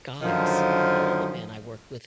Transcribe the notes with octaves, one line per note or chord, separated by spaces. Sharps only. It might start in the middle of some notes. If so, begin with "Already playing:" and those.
F#2 D3 D#3 F3